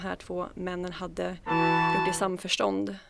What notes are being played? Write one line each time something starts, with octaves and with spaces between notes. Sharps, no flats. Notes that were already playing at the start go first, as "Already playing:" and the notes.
E3 F#4 A5